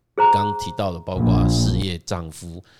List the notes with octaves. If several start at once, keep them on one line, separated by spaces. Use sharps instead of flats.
G#4 C5 A#5
A#1